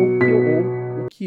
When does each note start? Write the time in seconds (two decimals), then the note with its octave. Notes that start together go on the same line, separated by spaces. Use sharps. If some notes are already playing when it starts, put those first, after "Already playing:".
Already playing: B2 F#3 C#7
0.21 B2 B6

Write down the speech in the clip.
o que eu, ou o que